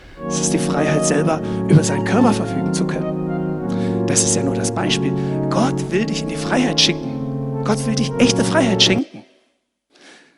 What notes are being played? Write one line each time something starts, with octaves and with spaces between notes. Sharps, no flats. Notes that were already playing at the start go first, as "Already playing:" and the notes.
D#3 F#3 A#3 C#4 C#5
D#5
A2 F#3 A3 C#4
A#5
A5
D#3 F#3 C4 F5
D#5
F5
A2 F#3 A#3 C#4 F#4
F4
C#3 F#3 A3 C#4 F4
D#4
D#3 A3 C#4
F4
C#3 A3 C4
A4
C5
A#2 F#3 A#3 C#4 A#4
A4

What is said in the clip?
Es ist die Freiheit, selber über seinen Körper verfügen zu können. Das ist ja nur das Beispiel. Gott will dich in die Freiheit schicken. Gott will dich echte Freiheit schenken.